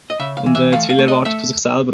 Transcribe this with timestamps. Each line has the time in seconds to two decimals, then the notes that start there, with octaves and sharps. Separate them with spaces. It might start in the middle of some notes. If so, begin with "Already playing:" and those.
0.10 D#5
0.19 C#3 E5
0.37 F5
0.46 E3
0.55 E5
0.72 A3 F5
0.90 F5
0.99 A3
1.08 D#5
1.25 A3 E5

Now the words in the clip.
und äh, zu viel erwartet von sich selber.